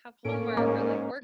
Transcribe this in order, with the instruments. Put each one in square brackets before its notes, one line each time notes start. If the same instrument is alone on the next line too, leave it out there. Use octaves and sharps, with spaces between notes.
[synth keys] A2 A4 D7 [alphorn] A#3 [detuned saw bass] C#4
[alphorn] G#2 [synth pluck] A#3 [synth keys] A#4 D#5